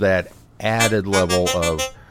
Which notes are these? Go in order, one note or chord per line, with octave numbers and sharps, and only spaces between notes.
D4
G#3
A#3
C4
D4
C4